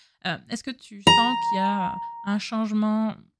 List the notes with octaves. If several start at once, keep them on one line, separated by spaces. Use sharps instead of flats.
A#5